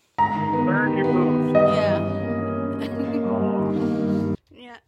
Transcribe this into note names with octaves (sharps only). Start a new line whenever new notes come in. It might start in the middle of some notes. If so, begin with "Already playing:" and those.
G#3 A#5
D#3
B3
D#3
G4
B3
B3
G4
G2 D#5
G2
E3
C#4
A#3
C#4
C#4
C#4
A#3
A#3
G2
G2
D#3
A#3
G2
G2